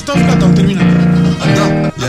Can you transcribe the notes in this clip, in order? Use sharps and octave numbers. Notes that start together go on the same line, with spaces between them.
F2 D3 F3 A#3 F4
F2 D3 F3 A#3
D#2 D#3 G3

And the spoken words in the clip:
taf, gata, am terminat. da, e